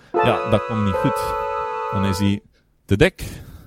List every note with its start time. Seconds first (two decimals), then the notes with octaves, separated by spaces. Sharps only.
0.14 F4 A4 B4 C#5 A5 D#6 E6
0.94 A4 C5